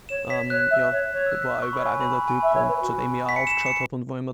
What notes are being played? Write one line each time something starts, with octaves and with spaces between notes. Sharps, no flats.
C#5 E7
C#5 B6
C#5 F#6
E5
C#5
C#5
E6
F#6
B6
C#6
C#5 B5
G#5
B5
B5
G#5
E5 B5
C#5
B4
F#4
B6
C#7
E7
C#7